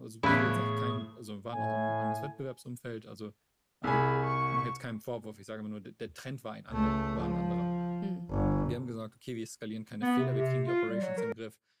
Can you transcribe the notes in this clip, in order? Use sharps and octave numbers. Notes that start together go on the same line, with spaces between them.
E2 A2 C#3 E4 G#4 B4 C#6
A2 G#5
C2 G#4 G#5 B5
C#6
C#2 A3
F3
G1
B3
C3
C3
F4
G3
F#3
A#4